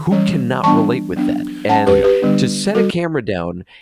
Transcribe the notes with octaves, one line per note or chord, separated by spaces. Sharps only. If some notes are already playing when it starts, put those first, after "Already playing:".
E3 G3 C#4
E3 G3 B3 D4 A5 C#6
F#3 B3 D4
F#3 C#4 F#5 A5
G4 B4
G4 B4
D3 G3 B3 D4
G3 F#4 A4